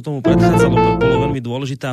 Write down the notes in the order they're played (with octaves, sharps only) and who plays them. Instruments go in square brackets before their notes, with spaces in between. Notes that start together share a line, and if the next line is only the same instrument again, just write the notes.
[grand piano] A#1 A2 F3 [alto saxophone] E4
[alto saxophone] F4
A4
A#4
A4
A#4
A4